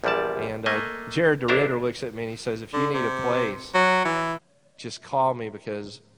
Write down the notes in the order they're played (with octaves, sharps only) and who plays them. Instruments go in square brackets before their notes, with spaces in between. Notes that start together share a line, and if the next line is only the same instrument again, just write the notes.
[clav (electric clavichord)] A#1 E2 F3 G3 D5 A5
A3 A#3 D#5 G#5
A1 D4 E4 C5 E5 A#5
[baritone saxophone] D3
C3
F#3
E3